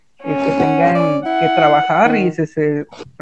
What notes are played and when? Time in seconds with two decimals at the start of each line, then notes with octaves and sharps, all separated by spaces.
0.24 C#4
0.60 F#5
0.95 D5
1.26 E4 F#5
2.05 D#3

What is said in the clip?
eh, que tengan que trabajar y se, se,